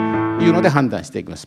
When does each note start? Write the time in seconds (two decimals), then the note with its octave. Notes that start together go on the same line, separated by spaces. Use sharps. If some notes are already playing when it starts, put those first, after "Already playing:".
Already playing: A2 E3 A3
0.13 A2
0.37 E3 A3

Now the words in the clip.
いうので判断していきます。